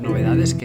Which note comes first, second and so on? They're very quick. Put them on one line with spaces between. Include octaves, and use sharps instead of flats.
C3 E3 F2